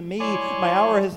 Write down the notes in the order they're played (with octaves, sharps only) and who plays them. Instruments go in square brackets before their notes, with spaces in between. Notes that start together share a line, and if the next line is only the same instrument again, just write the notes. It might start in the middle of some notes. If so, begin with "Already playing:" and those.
[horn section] E4 C#5 D5 G#5 C6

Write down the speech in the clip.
me? My hour has